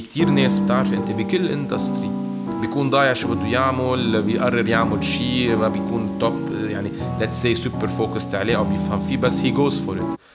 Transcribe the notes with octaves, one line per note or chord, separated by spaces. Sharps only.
G2 D3 G3 A#3 E4
A#2 G3 A#3
C#3 G3 B3
A#2 A#3 E4
F#2 D3 F#3 C#4
G2 E3 B3
E2 D3 G3 C#4
A#2 G3 C#4 E4
C#3 E3 A#3
E2 B2 F#3
B2 F#3 C#4
E2 D3 G3
C#3 E3 G3
A#2 A#3 C#4 E4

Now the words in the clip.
كتير ناس بتعرف انت بكل اندستري بيكون ضايع شو بده يعمل بيقرر يعمل شيء ما بيكون توب يعني let's say super focused عليه او بيفهم فيه بس he goes for it